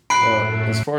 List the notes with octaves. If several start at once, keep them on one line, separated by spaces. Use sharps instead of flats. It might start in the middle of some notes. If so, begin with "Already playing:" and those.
F#2 A2 A3 B5 F#6 C7 D7